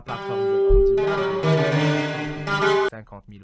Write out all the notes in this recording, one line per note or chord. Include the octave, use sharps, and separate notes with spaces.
G3
G#3
G3
F#3
D#3
C#3
D3
G3
G#3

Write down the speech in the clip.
بلاتفورم ديال اون ديماند اجوردي سي اون بلاتفورم كي كوت 50000